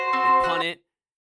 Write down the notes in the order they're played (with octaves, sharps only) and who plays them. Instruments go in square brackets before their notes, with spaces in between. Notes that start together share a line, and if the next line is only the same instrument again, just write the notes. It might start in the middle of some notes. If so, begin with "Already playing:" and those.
Already playing: [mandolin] F#4 C5
C4
F#4